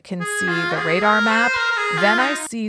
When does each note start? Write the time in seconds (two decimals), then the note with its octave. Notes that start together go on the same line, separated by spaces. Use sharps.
0.20 G#4
0.48 F4
0.75 G#4
1.03 A#4
1.30 C5
1.57 A#4
1.72 A#4
1.77 G#4
1.98 F4
2.18 D#4